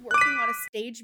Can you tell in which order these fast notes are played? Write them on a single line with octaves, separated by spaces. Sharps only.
F#6 D6 D#7 B6